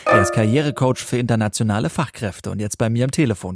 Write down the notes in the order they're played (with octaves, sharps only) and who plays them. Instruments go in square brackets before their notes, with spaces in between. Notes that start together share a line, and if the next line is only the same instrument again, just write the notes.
[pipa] F4 D5 D#5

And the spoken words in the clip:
Er ist Karrierecoach für internationale Fachkräfte und jetzt bei mir am Telefon.